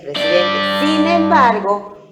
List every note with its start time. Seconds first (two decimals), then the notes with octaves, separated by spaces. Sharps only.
0.16 G2 D5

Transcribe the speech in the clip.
presidente. Sin embargo,